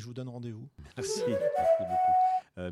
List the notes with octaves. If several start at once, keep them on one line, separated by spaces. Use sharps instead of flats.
G4
A4
B4
C#5
D5
F#5
E5
F#5